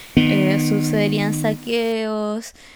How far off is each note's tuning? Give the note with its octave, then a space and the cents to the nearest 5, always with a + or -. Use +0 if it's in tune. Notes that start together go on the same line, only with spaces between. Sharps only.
D#3 -25 B3 +0